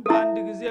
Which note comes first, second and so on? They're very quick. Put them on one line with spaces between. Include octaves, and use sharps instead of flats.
A4 E4 E5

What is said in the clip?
በአንድ ጊዜ